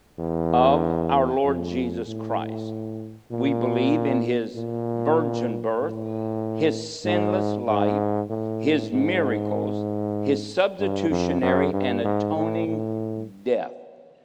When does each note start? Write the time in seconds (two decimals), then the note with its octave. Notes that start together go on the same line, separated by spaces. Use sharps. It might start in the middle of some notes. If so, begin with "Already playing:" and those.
0.19 E2
1.44 F2
2.06 A2
3.31 A#2
4.55 A#2
5.80 A2
7.05 G#2
7.67 G#2
8.30 A2
8.92 G#2
10.79 G2
11.10 F2
11.42 F#2
11.73 G2
12.04 G#2
12.35 A2
12.67 A2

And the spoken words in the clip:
of our Lord Jesus Christ. We believe in his virgin birth, his sinless life, his miracles, his substitutionary and atoning death,